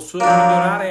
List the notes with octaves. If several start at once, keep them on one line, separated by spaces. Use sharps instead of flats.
F3 F#3 A#3 D4